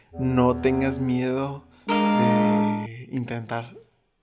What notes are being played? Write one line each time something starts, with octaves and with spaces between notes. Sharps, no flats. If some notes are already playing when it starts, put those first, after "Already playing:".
E2
G#3 D4 A#4 D#5 F5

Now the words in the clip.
no tengas miedo de intentar